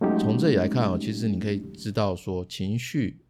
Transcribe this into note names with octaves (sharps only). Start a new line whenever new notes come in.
F#3 G#3 A3 C#4 D#4 G4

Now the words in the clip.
从这里来看啊，其实你可以知道说情绪。